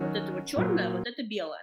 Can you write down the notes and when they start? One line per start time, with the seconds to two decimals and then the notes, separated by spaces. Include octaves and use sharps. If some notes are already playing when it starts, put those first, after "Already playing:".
Already playing: D#3 F#3 C#4 F#4
0.56 A#2 F#3 A#3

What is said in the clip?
вот это вот черное, вот это белое.